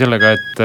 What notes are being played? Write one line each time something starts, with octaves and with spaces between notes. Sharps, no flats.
G#6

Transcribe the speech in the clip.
sellega, et